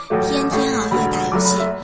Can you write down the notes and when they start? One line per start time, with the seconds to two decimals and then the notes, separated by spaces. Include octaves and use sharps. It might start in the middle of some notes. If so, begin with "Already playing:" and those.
Already playing: D6
0.10 A1 A2 F#3 A3
0.51 A1 A2 A3
0.91 E1 D2 D3 B5
1.32 F#1 F#2 F#3 A3 D6
1.45 B5
1.59 E5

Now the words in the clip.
天天熬夜打游戏，